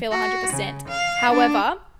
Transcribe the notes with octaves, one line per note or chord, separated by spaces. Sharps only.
F#4
C#3
F5
D4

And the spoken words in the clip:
feel 100%. However,